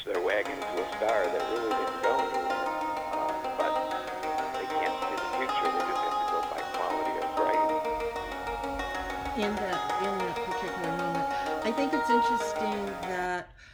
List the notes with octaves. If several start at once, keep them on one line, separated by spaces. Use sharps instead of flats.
C#3
F3
C#3
G#3
F3
G#3
G#3
C#3
C4
F4
C4
C4
A#4
C4
C4
F4
D#4
D#4
C4
D#4
F#3
C4
D#4
C4
F#3
F#3
D#3
C3
C4
D#3
C4
F#3
F4
C4
G#4
C4
F4
G#4
G#4
C4
C4
F#4
C4
D#4
C4
C4
D#4
D#4
A#3
A#3
A#3
F#4
C#4
A#3
C#4
F#4
F#3
C#4
C#4
F#3
F#3
G#4
F#3
F#3
A#3
A#3
F#4
C#4
C#4
C#4
C#4
F#4
D#3
D#4
D#3
A#4
A#4
A#4
G#3
D#3
C#3
C#3
F#3